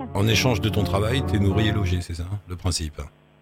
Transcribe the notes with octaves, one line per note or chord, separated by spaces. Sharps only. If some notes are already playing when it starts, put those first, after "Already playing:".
Already playing: F1 F2 C#3
D3 F#3
C#3 F3
D3 F#3
C#3 F3